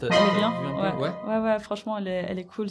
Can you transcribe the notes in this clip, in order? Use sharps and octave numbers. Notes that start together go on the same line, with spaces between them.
F3 D#5 B5 C6